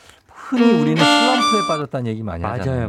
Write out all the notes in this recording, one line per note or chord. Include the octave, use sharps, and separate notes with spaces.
A#3
D4 F5
D6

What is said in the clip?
흔히 우리는 슬럼프에 빠졌다는 얘기 많이 하잖아요.